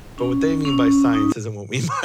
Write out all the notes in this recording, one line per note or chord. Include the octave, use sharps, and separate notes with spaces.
C#4
C#4
D#4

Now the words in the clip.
But what they mean by science isn't what we